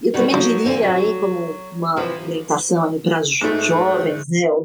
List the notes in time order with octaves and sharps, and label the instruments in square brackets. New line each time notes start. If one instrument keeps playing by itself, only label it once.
[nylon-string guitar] B2 D#3 F#3 G3 A3
F3 F#3 D#4
A#2 D3 C4
F#3
C3 E3 F3
[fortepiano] G#2 A3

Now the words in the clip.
Eu também diria aí, como uma orientação para jovens, né?